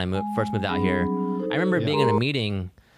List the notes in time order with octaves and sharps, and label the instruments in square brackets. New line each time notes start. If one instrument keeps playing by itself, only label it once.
[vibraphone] G#3 G#5
F#3 G3 C4 D4 G#4 B5
D#4 A4 C5
G#3 G4 G#4 A#4 A#5 C6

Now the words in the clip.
I mo- first moved out here. I remember Yeah. being in a meeting,